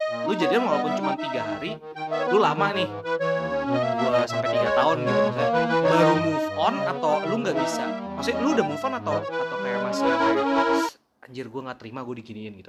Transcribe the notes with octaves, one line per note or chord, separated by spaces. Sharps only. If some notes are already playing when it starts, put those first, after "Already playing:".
Already playing: D#5
A#2
D#4
B3 C#5
G3 E5
B3 D#5
G3 E5
D#4 G5
D#4 E5
D#3
D#3
D#3
D#3
D#3 G5
B3 E5
C#5
B3 B4
D#3 A#4
G#3 A#4
G#2 C#5
E3
E3 B4
E3 C#5
D#2
C#4
B2
D#5
A#3 E5
B2 E5
A#2 D#5
A#2 E5
A#2 E5
D#5
G#3
C#5
B2
B2
G#3 C#5
B2
A#3 C#5
E3 B4
E3 B4
D#4 C#5
D#3 D#5
G2
D#4
G2
G3
C#3
B3
G3 G5
C#3 E5
E3
D#4 E5
A#3
G3
E2
C#4 E5
G3 D#5
G#2 E5
G5
G#2
E5
G#2
G#2
E3 D#5
C#5
E3
B4
E3
G3
G#3
C#4
E4 B4
C#4 A#4
C#4 G#4
A#4
E4
A#4
C#4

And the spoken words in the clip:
lu jadian walaupun cuma tiga hari, lu lama nih. Dua sampai tiga tahun gitu maksudnya. Baru move on atau lu nggak bisa? Maksudnya lu udah move on atau atau kayak masih yang kayak anjir gue nggak terima gue diginiin gitu.